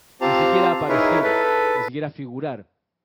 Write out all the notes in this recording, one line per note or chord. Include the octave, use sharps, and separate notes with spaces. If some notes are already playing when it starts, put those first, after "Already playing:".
C4 F4 G4 C5 A5 A#5
D#4 E4 G#4 A#4 B4 C#5
A4 B4